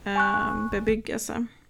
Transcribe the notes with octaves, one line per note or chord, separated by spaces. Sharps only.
G#5 C#6 F#6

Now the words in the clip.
bebyggelse